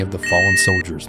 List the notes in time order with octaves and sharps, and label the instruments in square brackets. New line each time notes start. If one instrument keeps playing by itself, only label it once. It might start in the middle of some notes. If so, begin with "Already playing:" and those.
[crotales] A#6 E7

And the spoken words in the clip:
of the fallen soldiers,